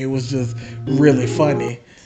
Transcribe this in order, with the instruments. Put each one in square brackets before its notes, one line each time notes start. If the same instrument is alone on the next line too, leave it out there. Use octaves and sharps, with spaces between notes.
[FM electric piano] A#2
A#2
A#2
[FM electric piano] C4 [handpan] D#4 G4
[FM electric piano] A#2
[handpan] F4 G#4
[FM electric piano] F3
[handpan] G#4